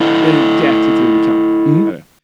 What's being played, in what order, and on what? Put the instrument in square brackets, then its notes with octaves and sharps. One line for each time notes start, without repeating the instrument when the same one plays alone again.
[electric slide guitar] E4 A4 D#5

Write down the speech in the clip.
det är en jäkligt rolig kamp. Mm. Är det.